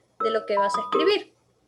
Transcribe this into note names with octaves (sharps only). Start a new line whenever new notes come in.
D#4 A#4 C#5 E6
B5
D#6
D#4 G4 A#4 D#6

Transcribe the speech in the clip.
de lo que vas a escribir